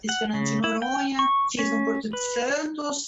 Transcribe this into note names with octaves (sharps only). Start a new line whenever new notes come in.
F#5
C#3
E4
G5
C#6
C#4
B4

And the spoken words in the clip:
Fiz Fernando de Noronha, fiz no Porto de Santos,